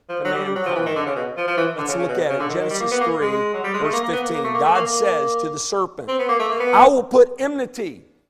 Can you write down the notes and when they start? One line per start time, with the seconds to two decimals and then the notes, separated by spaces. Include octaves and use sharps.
0.09 F3
0.25 F#3
0.34 G3
0.45 G3
0.56 F#3
0.66 F3
0.75 E3
0.86 D#3
0.96 D3
1.06 C#3
1.16 B2
1.37 F3
1.47 F3
1.57 E3
1.78 D3
1.88 C#3
1.99 C#3
2.08 B2
2.29 C#3
2.40 D3
2.49 D#3
2.60 D#3
2.70 G3
2.80 A#3
2.91 B3
3.01 A#3
3.21 G#3
3.54 F#3
3.64 G3
3.73 G#3
3.84 A3
3.93 A#3
4.03 A#3
4.13 B3
4.23 A#3
4.34 A#3
4.44 A3
4.54 A#3
4.65 A3
4.75 A#3
4.86 A#3
6.08 C4
6.19 B3
6.29 A#3
6.39 A3
6.49 A#3
6.60 B3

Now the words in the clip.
to mankind. Let's look at it. Genesis 3, verse 15. God says to the serpent, I will put enmity